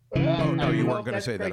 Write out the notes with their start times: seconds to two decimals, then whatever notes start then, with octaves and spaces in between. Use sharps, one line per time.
0.15 C#3 E3
0.38 C#3 E3
0.62 C#3 E3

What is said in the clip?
Uh, Oh, no, you weren't gonna say that.